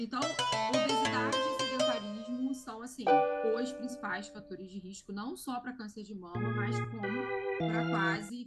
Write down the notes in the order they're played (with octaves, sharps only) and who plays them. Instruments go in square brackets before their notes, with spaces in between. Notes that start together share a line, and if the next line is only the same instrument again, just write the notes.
[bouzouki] E5
B4
A3
D#4
A4
A2
C5
C5
D#5
[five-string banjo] D4 B4 G5
[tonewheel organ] A#2 G#4
G4 B4
E3 F5